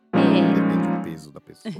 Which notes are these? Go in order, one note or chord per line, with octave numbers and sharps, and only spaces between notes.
A#2 F3 G3 G#3 C#4 D#4